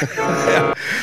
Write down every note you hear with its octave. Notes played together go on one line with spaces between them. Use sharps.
D2 C#3 E3 A4
A#4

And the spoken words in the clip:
ja.